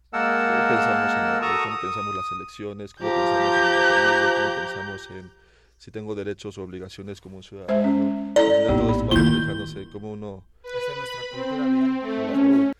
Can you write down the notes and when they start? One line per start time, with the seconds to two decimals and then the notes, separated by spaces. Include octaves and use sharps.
0.13 G#3 A#3 A#4 F#5 A5 E6
1.42 F#4 A4 A5 A#5 C#6 D#6
1.70 D#6
3.02 F3 G4 A#5 G6
7.68 G#3 C5 E5
7.84 C#4
8.36 E4 A4 D5 A#5
8.69 A#1 A2 B3 D#4 G4
8.89 B5
9.11 A2 D#3 A#3 E4 F4 G6 G7
10.63 B4
11.01 B5
11.31 C4
12.01 A3
12.29 C#4